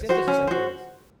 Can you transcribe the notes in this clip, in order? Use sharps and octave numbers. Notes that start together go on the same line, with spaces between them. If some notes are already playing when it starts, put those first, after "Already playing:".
F#4 C5
C#4
F#4 C5